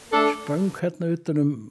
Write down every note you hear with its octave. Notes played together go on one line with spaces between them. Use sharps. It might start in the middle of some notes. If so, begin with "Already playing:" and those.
A3 D4 A4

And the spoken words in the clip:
spöng hérna utan um